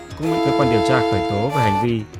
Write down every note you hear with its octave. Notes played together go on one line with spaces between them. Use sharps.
E4 A4 F5
D5 A5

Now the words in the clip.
cũng bị cơ quan điều tra khởi tố về hành vi